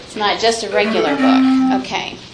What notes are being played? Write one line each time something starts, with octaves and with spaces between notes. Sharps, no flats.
B4
A3
A4
C#4
C4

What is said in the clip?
It's not just a regular book. Okay,